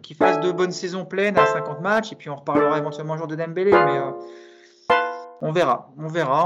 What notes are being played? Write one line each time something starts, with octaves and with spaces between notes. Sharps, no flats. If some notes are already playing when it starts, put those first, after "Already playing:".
D4 A4 E5 G#5
A4 C5 E5 A5 C6
D4 A4 D5
F4 G#4 B4 D5 F5
B4 F5 A5 C6